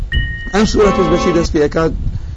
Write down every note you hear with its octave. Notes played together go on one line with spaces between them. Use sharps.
A#6 F#7
F#3 A3 C4 C5 C#6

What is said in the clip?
ئەم سوورەتش بەچی دەست پێکات